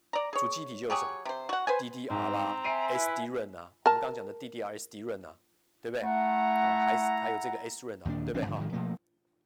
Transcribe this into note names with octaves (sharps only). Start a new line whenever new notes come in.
D5 A#5
G#4 C#5
F#3 G4 G#4 C#5
C3 C5
F#4 F#5
B4 C5 G#5
G#2 C4 A#5
E5 G#5 C7 D7 D#7
E4 B4
A#4 A5
A3 E4 F#5 A#5
D#2 A#2 D#3 D4
B1 E3 C4 D4
G2 D3 F3
A2 D#3 F3 G#3
B2 F3 A3 A#3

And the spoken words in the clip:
主记忆体就有什么 DDR 啦，SDRAM 啊，我们刚刚讲的 DDR SDRAM 啊，对不对？哦，还是还有这个 SRAM 啊，对不对？哈，